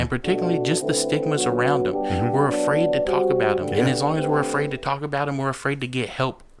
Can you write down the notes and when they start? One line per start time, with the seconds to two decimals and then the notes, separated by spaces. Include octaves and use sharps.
0.23 B2 A3 D4 F#4
0.80 D3 A3 C4 E4 B4
1.35 D3 F#3 B3 F#4
1.92 G3 B3 D4 G4
2.47 F#3 B3 D4
3.03 G3 C4 F#4
3.60 D3 G3 B3
4.16 D3 A3 C4 G4 B4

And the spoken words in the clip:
And particularly just the stigmas around them. We're afraid to talk about them. And as long as we're afraid to talk about them, we're afraid to get help